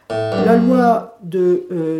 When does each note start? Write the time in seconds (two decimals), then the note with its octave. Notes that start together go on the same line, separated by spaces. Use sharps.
0.10 A2
0.32 G2
0.38 F#2